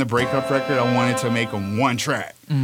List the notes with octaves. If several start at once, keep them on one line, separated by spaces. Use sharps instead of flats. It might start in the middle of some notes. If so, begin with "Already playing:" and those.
A3 C4 C#4 C#5 E6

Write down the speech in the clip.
the breakup record. I wanted to make them one track,